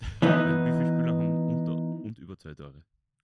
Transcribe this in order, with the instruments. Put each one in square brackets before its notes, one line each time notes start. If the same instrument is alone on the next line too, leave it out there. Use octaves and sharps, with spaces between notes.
[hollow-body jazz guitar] E3 B3 D#4